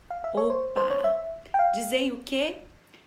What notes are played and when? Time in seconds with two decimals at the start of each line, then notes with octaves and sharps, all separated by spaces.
0.10 F5
0.24 E5
0.37 C#5
0.50 C5
0.77 C5
0.90 C#5
1.04 E5
1.54 G5
1.59 F5